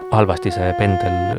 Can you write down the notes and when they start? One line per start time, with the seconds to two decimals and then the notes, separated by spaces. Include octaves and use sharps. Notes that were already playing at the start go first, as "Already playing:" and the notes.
Already playing: F#4
0.49 F4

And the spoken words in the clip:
halvasti see pendel